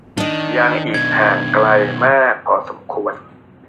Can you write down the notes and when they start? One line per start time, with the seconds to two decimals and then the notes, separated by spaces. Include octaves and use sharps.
0.18 D#3 D4 D#5
0.94 B2 D#3 G#6